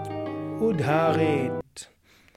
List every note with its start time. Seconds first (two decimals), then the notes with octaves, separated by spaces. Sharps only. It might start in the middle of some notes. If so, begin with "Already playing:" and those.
Already playing: G#2 D#3 G4
0.10 D#4
0.26 C#4
0.74 G#4
0.82 G4
0.90 E4
0.98 G4
1.06 G#2 E3 B3
1.22 B3
1.38 B3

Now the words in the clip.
Udharet.